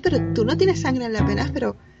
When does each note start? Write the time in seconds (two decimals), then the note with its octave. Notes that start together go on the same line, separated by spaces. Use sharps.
0.07 G#1 E3
1.18 E2 C#3 B3 C#4